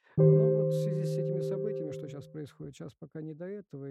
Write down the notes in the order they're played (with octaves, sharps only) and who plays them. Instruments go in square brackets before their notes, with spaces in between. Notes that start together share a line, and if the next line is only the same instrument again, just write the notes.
[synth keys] D#3 G4 C5